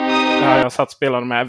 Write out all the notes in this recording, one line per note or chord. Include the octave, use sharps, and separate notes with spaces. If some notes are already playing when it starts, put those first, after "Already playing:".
Already playing: C4 D#4 G4
D#6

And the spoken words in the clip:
Här jag satt och spelade med.